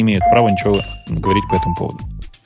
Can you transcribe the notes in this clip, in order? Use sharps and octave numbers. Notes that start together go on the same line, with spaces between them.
F5
F7
B5
A5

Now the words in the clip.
имеют права ничего говорить по этому поводу.